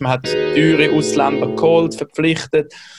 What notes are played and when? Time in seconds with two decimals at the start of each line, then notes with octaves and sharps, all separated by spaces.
0.24 D#2 D#4 F#4 G#4 B4
0.89 A2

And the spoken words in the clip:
Man hat teure Ausländer geholt, verpflichtet.